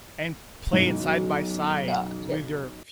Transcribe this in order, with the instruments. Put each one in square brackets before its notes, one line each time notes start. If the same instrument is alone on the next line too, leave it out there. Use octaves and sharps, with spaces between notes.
[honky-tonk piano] B1 F#2